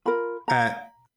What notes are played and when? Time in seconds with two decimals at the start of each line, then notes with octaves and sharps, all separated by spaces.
0.05 F4 A#4 B5
0.48 A#5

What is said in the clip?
at